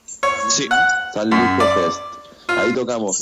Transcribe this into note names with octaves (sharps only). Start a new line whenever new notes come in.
C#5
F#5
F#2
D5
F4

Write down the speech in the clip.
Sí. San Lucho Fest. Ahí tocamos.